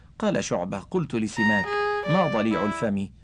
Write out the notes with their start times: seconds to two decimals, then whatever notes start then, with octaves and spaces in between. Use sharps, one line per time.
1.37 A#5
1.67 G#4
2.07 D5
2.52 E4